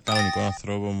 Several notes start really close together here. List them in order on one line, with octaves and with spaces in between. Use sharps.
D#6 G5 A6 A#6